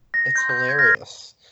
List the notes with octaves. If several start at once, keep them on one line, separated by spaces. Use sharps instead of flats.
A#6
C6 G6
G6
G#6
F6 A#6